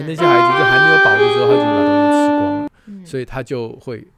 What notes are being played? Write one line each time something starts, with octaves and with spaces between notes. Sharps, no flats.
F4
G4
G#4
D4